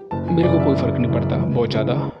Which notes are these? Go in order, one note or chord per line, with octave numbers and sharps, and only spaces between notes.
F#1 A5
G#5
F#2 C#3 E3 D5
E5
F#1
F#2 C#3 E3
C#2
C#3 E3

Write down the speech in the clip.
मेरे को कोई फ़र्क नहीं पड़ता, बहुत ज़्यादा।